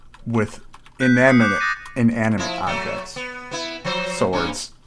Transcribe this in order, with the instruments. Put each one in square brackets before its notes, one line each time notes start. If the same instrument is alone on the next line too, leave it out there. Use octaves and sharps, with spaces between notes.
[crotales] F#6 G6 B6
D#6 C7 C#7
D6 F#6 G6
D#6 F#6 G6 A6 A#6 D#7
[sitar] F3 E4
F#3 A3
B3
B3 E4
F3 F#3 C5
G2 A#2 C#4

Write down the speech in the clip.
with inanimate inanimate objects, swords,